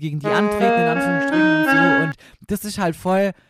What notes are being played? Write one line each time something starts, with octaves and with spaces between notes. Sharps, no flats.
G#3
A#3
C#4
D#4
C#4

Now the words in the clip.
gegen die antreten, in Anführungsstrichen und so. Und das ist halt voll